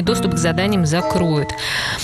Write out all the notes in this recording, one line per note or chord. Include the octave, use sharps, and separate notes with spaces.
F#2 B2 A#3 F5 E6
D#4 A4 B6